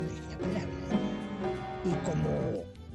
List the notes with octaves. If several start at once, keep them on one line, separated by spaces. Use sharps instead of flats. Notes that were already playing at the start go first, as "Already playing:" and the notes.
Already playing: D#3 F#3 A#3
F#2 C#3 F3
G2 D3 F3 G#3 B3
C#2 B2 F#3
F#1 F2 C#3
E3